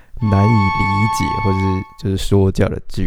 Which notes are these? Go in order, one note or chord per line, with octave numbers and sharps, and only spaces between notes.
A5 C#6